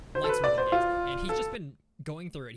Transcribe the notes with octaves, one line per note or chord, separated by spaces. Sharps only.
C5
A4
B4
D5
C5
F4
A4